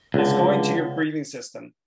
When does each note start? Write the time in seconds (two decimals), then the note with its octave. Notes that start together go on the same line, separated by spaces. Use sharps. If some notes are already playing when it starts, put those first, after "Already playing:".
0.14 C#2 D3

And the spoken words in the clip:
It's going to your breathing system.